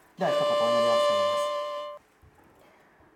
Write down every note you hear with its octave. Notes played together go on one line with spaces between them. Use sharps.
D5 C6